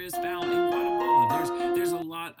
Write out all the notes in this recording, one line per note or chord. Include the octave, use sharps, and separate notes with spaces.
F4
F4 F5
D#5 G#5
C5 A#5
F4 D#6
F4